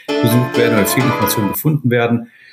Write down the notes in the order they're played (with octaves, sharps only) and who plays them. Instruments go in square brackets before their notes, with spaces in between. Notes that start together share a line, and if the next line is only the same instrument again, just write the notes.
[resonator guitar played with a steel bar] A3 D4 A4
F3
A3 D4 A4
[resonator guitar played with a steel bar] A2 [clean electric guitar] E4
[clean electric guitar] F4
[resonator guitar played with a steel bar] E3 G#3 D4 [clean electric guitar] A4
[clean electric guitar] B4
[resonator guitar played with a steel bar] A2 [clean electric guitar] B4